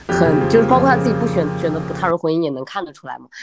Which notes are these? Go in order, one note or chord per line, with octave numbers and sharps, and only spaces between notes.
F2 G4
C#3
F3
A#3
F2
C#3